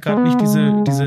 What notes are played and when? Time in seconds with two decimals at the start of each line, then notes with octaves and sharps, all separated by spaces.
0.08 G#3
0.17 B3
0.40 G#3
0.87 C#3